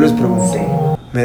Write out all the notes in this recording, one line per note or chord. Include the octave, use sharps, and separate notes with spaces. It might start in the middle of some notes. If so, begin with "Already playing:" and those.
Already playing: A#3
F#3
F#3
E3
C#3
D#3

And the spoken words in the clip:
les pregunto. Sí. Me